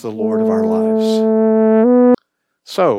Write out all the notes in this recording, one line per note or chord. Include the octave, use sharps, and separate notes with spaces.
A3
B3